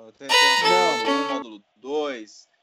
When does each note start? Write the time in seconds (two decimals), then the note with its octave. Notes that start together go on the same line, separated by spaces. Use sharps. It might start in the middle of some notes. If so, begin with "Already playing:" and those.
0.29 B4 A#5
0.63 A4
1.06 C#4